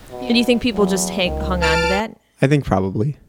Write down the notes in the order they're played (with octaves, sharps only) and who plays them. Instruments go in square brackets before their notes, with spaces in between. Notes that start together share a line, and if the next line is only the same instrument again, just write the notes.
[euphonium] B2
[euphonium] E2 [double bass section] F#3
[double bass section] C#2 [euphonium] D#3
[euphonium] B4 [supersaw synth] A5 F6 D7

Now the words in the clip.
and do you think people just hang, hung on to that I think probably.